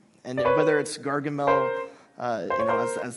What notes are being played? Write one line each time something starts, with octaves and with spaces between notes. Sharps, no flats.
D5
B4 C#5
A#4 C5
C5
C#5
A#4 C5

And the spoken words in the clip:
and whether it's Gargamel, uh, you know, as, as